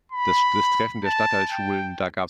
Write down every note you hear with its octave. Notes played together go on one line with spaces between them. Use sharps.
B5
A5
G5